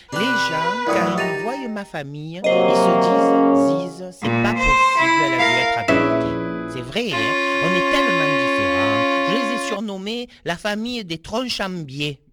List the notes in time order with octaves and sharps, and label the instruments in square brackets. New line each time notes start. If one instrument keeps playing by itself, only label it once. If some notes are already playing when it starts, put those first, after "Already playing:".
[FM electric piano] C3 F#6 [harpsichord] D4 G4 [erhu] B4
[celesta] F7
[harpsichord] D2 A2 F#3 [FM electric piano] E4 [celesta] A#4 D5 D#6
[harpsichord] D#4 [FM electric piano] G4 A#5 [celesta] A6 D#7 F7
[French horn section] C3 F#3 [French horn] A#3 [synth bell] C5 D#5
[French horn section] C#3 F#3 C#4
[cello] A#2
C5
E4
A#4 F5
[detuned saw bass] A#1 [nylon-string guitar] C#4 D4 [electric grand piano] E4 G#4 B4 [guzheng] E5
[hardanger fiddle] C#4 F4